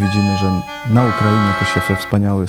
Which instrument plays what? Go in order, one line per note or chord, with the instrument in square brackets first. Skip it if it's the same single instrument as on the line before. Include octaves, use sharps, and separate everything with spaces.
[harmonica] D5 G#5
D4
[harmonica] F3 C#4 [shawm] E5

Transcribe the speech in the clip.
Widzimy, że na Ukrainie to się we wspaniały